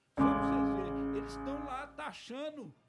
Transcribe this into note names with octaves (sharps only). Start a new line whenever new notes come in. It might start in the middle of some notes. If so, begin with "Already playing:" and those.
A1 C#3 G#3 D6